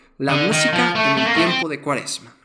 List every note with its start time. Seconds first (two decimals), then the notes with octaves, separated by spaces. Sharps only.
0.29 D3
0.51 D#3
0.73 F3
0.95 A3
1.17 A3
1.27 A#3
1.36 A3
1.46 C4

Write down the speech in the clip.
la música en el tiempo de Cuaresma.